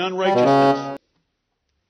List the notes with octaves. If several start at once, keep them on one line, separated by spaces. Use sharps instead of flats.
G3
B2
C#3